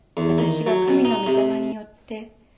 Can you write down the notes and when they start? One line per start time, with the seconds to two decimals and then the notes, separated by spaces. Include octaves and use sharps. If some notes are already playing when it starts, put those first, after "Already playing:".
0.17 E2
0.38 D#3
0.67 F#3
0.88 B2
1.05 D#4
1.26 C3